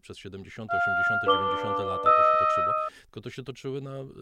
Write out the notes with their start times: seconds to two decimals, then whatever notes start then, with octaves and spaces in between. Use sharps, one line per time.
0.70 F5
1.27 D4 B4 D6 G7
2.06 D#5 E6